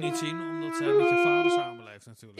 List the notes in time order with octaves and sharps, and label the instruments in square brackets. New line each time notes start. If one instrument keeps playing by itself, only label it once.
[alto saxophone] F4
E4
G#4
F4
F4